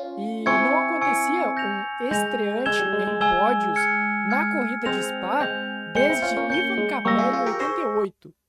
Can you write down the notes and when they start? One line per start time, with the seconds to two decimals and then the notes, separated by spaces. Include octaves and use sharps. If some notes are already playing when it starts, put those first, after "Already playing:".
Already playing: C#4 F4
0.46 C4 E4 G#5 C#6 E6 G#6 C#7
1.01 G#5 C#6 E6 G#6 C#7
1.57 G6 A#6 F7
2.11 G#3 G6 A#6 F7
2.66 G#3 G#5 E6 G#6 E7 G7
2.80 G3
2.93 G#3
3.07 G#3
3.21 G#3 G#5 E6 G#6 E7 G7
3.76 F6 G#6 C#7
4.30 F6 G#6 C#7
4.86 G#3 C4 G6 A#6 F7
5.41 G#3 C4 G6 A#6 F7
5.95 G#3 C4 G6 C#7 G7
6.10 C4 E4
6.22 C#4 F4
6.37 A#3 C#4
6.50 A#3 C#4 G6 C#7 G7
6.78 G#3
7.05 G3 A#3 C#6 E6 A#6
7.19 F4 G#4
7.33 F4 G#4
7.46 G4 A#4
7.60 G#4 C5 C#6 E6 A#6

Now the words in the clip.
e não acontecia um estreante em pódios na corrida de Spa desde Ivan Capelli em 88.